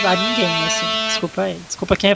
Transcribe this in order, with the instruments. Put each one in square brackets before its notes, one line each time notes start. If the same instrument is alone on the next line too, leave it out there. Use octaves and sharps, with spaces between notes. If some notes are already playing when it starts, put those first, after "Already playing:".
Already playing: [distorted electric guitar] A3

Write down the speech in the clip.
a ninguém, assim. Desculpa aí. Desculpa quem é